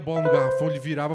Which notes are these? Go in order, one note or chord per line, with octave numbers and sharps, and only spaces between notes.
E5
B4
C5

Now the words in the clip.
bola no garrafão, ele virava,